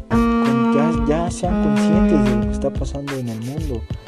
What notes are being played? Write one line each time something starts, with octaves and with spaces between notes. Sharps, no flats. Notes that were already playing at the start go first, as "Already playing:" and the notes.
A#3
G#3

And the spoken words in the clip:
con, ya, ya sean conscientes de lo que está pasando en el mundo,